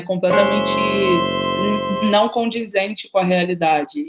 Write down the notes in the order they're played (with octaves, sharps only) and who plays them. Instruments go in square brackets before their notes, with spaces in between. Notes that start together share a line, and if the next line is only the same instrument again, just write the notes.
[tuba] F#1 [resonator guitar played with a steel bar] G#3 C#5 [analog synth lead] C5 [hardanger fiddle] E5 C6